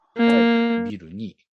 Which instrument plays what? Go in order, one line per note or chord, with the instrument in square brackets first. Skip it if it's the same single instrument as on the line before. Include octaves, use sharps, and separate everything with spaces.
[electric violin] A#3